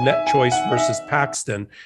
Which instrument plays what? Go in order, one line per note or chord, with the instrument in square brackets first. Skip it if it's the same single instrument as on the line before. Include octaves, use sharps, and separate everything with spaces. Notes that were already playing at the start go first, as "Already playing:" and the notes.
Already playing: [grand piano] G#5
E5
G#5
F#5
D#5
E5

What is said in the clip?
Net Choice versus Paxton.